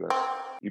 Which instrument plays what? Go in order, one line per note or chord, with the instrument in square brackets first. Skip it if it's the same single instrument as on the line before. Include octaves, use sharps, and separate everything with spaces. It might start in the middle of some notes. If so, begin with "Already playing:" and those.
[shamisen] C4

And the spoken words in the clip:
las, y